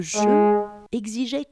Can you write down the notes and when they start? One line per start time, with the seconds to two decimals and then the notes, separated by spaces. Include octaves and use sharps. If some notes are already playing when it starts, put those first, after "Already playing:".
0.15 G#3